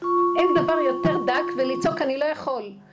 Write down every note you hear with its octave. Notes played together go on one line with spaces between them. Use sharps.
F4 C#6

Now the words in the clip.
אין דבר יותר דק ולצעוק אני לא יכול.